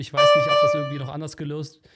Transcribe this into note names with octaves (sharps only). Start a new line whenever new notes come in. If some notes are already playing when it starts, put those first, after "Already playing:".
D5
D5